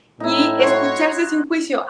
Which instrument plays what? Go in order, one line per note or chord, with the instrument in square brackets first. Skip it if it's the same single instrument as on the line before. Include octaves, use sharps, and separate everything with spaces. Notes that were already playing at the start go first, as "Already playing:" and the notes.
[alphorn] A2 [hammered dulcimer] D#4 E4
[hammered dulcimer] F#4 C6 [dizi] C#5